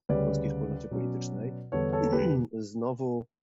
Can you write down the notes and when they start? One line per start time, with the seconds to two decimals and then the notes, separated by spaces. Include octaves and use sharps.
0.09 D2 C#3 G3 B4 D5
0.91 B2 F#3 C#4
1.72 E2 D3 G3 B3 D4 A4 C#5
1.92 A4 C#5
2.12 G4 B4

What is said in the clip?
polskiej wspólnocie politycznej. Znowu